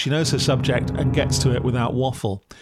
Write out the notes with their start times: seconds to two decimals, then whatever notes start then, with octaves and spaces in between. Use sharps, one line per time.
0.19 B1 F2 C#3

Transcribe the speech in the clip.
She knows her subject and gets to it without waffle.